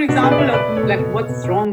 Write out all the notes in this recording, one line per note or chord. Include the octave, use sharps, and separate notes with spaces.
B2 D4 F#4
B2 G#4 B4
D5
B2 C#5 E5
B2 B4 D5
A3
A4 C#5
B2
B2
B2
B2
B2